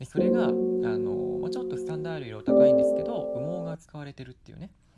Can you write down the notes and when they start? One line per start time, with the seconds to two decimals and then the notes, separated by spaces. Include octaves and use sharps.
0.17 F#3 A#3 F#4 C5
2.47 A3 C4 G4 D5